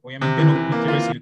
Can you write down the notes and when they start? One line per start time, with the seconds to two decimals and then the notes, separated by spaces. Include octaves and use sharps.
0.22 C3
0.39 E3
0.56 E3
0.72 A#3
0.88 F4